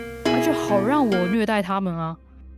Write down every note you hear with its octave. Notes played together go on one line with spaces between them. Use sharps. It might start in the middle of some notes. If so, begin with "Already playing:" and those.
Already playing: A#3
B2 E4 G#4
B2
A#3